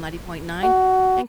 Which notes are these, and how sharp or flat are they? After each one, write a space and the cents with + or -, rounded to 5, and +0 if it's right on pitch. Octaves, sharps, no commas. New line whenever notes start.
F#4 +15